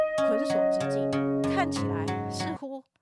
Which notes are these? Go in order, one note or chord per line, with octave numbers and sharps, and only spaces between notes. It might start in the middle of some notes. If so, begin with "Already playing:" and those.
Already playing: D#5
C#4
F#3
C#3
C#3
F#2
G#2
F#3
F#3